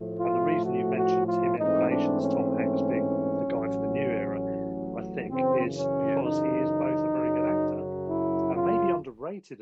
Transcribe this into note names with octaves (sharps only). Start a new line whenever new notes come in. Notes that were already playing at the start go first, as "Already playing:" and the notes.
Already playing: A2 F3 A3
F4
F#4
F#4
F4
G#2 E3 A3 C4 D#4
D4
C#4
C#4
A1 A2 F#3
F#2 C#3 E3 C4
C#4
D#4
F#2 C#3 F#3
E4
F4